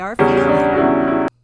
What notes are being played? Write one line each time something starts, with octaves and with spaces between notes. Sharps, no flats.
E2 C#3 G3 C#4
C#4
D4
F#4
E2 C#3 G3 E4
E4